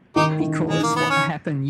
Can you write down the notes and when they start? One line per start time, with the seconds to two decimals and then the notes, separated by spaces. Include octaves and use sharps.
0.16 D#3 D#4 G4
0.40 D#3
0.63 D#3
0.69 E3 G#3
0.83 A#3
0.96 B3
1.10 C#4